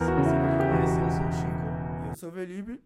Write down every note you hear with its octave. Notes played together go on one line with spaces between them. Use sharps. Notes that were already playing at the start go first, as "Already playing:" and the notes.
Already playing: E2 A#4
F#4
C#3
E4
E3 E4
G4
E1 F#4